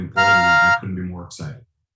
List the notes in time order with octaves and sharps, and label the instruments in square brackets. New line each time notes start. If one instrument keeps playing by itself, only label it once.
[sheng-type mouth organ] F5 A#5 F6